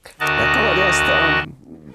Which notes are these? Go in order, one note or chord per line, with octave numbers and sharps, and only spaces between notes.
D2 F#4 A#4 D#5 A5 F#6